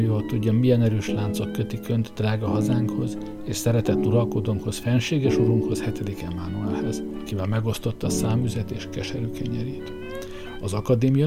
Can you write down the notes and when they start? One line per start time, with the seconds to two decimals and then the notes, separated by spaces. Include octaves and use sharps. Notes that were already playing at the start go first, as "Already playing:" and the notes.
Already playing: G#2 F#3 A3 D4
1.07 E3 G#3 B3
2.47 G#2 E3 G#3 C#4
3.85 C#3 G#3 D4 F#4
5.24 G#2 F#3 A3 D4 F#4
6.63 F#3 A3 D4
8.02 F#2 D3 F#3 A3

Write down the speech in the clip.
jól tudja, milyen erős láncok kötik önt drága hazánkhoz, és szeretett uralkodónkhoz, fenséges urunkhoz, hetedik Emmanuelhez, akivel megosztotta a számüzet és keserű kenyerét. Az akadémia